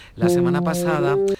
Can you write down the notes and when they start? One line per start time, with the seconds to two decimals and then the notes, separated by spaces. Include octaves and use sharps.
0.22 F3
0.98 F3
1.08 G3